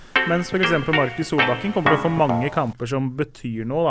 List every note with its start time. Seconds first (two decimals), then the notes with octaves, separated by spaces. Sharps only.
0.16 C4 F#4 G4 A4
0.63 A#3 G4 G#4 C5
0.93 F#4 A#4 F5
1.38 G#2 C4 A4 B4 G5 A5
1.86 G2 C#3 G#3 D4 F#4 E5
2.29 F2